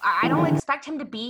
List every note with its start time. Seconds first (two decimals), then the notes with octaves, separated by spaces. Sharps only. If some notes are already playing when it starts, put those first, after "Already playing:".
0.23 E3
0.31 D#3
0.38 D3 E3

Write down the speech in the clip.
I, don't expect him to be.